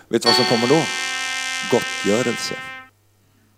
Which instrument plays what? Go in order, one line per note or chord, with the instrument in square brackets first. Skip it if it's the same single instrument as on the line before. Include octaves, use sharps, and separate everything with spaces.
[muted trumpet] C4 [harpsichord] F#4 A4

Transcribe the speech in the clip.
Vet du vad som kommer då? Gottgörelse.